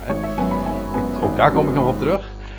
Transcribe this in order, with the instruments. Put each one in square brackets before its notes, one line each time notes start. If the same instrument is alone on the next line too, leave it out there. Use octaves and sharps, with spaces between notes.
[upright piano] G#1 C#5
E5
F#2 F#3 B3 G#5
B5
G#1 G#5
F#2 F#3 B3 G#5
G#1 G#5
F#2 F#3 B3
G#1 B5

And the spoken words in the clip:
Hè? Ik, ook daar kom ik nog op terug.